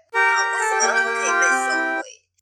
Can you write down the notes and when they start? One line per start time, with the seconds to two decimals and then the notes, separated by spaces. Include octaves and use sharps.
0.14 G4 A#4 A#5
0.36 G4
0.59 A4 A5
0.71 G4 G5
0.82 A#3 G4 G5
0.93 G4 G5
1.05 A#3
1.27 F4
1.50 C4
1.72 E4